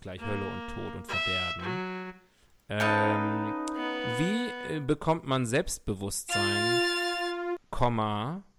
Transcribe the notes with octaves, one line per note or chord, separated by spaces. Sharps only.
A#3
E5
F#3
C#4 D#4 A4 B4 D#5 F5 G5 A5
B3
F4 F6 A6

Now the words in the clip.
gleich Hölle und Tod und Verderben. Ähm, wie äh, bekommt man Selbstbewusstsein, Komma,